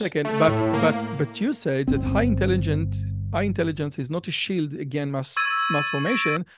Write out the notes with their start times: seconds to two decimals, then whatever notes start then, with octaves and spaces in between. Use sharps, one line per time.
0.25 A3
0.48 A2
0.74 A#3
1.88 G1 C4
5.37 C#6 E6 G#6 A6 D#7
6.06 A#6 D7